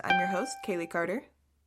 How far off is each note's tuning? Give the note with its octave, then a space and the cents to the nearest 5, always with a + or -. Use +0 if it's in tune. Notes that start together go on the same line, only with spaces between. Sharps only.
G5 +0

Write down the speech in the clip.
I'm your host, Kaylee Carter.